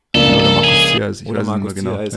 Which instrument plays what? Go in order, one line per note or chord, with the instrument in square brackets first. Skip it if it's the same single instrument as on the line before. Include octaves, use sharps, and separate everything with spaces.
[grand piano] C#2 C#3 F3 A#3 D4 [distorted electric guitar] A4
[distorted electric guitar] A4
G#4